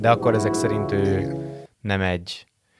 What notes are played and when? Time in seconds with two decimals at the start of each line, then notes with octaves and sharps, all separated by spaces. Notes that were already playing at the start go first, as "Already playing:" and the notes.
Already playing: A#1 G#2 E3 G3
0.21 E4 F#4
0.63 C#2 C#3 E3